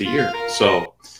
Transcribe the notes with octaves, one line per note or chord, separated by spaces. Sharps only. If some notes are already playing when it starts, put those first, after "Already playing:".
F4
F5
A#4
A#4
D#5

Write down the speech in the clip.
the year. So